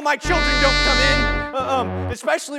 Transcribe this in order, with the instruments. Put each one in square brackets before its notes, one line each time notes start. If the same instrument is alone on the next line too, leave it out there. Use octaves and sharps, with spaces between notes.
[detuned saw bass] F#1 [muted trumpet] D4
[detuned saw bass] F#2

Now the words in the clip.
my children don't come in, uh, um, especially